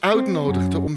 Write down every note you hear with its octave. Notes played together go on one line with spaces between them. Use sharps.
C4
F#2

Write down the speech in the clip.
uitnodigde om